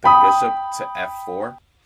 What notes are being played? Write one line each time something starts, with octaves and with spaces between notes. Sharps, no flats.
G5 B5 D#6